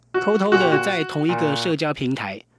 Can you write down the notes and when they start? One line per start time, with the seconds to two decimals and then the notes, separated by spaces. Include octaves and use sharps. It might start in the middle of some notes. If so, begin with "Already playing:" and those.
0.14 F#4
0.52 A#2 F#4
0.62 G4
0.72 F#4
1.29 A#2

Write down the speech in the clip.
偷偷的在同一个社交平台。